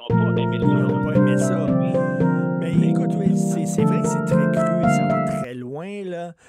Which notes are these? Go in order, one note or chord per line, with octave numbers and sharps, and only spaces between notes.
A#2 F3 A3 A#4
A#4
C3 G3 D4 A#4
A#4
C3 G3 D4 C5
E5
D3 F3 C4 D5
C5
D3 F3 C4 A#4
E3 G3 A#3
E3 G3 A#3
D3 F3 A3 A4
A#4
D3 F3 A3 C5
E5
D3 G3 A#3 F5
E5